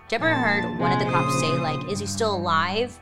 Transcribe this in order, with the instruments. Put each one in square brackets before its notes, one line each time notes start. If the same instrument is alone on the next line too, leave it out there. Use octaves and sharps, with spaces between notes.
[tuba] A#1 [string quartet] A#2 A5
[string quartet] C3 G#3
C#3 C5 D#6
G2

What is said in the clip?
Deborah heard one of the cops say, like, is he still alive?